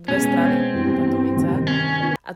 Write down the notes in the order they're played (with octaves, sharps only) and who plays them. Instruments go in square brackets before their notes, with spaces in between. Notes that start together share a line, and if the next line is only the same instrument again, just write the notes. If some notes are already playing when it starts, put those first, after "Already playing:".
[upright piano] B2 G#3 B3 [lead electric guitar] C#4
[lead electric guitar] C4
[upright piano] G2 E3 G3 B3 E4
C3 D#3 G3
[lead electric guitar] C#4
[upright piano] B3 D4 F4 A#4